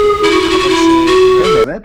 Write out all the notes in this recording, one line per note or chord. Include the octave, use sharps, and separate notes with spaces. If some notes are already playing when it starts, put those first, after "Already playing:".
Already playing: G#4
E4
F#4
E4
F#4
F#4
E4
F#4
A4